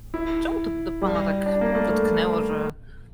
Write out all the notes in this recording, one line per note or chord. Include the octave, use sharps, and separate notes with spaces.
E4
G3
D4
A#3
A3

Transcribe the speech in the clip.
czemu to do pana tak dotknęło, że